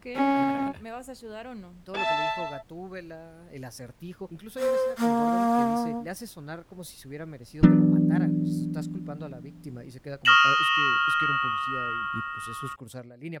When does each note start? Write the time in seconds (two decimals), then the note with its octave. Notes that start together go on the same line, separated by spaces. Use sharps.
0.16 C#4
1.97 E5 A5
4.59 C5
4.98 A#3
7.63 E3 F#3 B3 D4
10.25 C#6 D#6 F6 A#6 E7 F#7